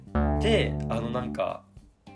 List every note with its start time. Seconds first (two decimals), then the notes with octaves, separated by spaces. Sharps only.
0.15 D2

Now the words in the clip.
であのなんか